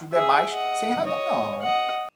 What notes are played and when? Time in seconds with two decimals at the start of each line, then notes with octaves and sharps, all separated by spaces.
0.12 G#4 E5
0.52 D#5 F#5
1.05 C#5 D#5
1.62 D#5 F#5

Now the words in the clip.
dos demais sem razão. Não.